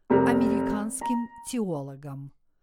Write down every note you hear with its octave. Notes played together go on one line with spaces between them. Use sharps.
F1 C3 G3 A#4
A#5